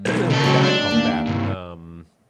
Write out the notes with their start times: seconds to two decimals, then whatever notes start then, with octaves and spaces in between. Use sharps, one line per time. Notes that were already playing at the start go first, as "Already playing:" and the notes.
0.06 B1
0.30 C#3 A4
0.44 F#3 G#3 C4
0.63 D4
0.91 D#2
1.27 C2 G2